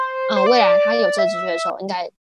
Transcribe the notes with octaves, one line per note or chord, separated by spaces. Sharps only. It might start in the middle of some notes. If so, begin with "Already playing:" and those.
Already playing: C5
C5
D5
E5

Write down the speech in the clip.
嗯，未来他有这个职缺的时候，应该